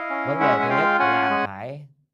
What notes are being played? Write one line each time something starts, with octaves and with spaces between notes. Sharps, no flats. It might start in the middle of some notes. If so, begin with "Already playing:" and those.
Already playing: E4 D#5 F5
C#4
G#3 E5 F#5
G#5
F4 F5 G5
C#4 F#5 G#5
G#3